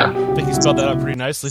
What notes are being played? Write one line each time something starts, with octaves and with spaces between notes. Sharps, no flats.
B2 G4
G4
C#2 G4
F#4
B2 E4
C#2